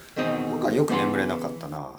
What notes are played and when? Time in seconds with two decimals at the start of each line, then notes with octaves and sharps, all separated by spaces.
0.16 E2 B2 D#3 C4 D#5
0.89 C#3 E3 B3 F#5 C6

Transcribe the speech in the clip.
なんかよく眠れなかったな。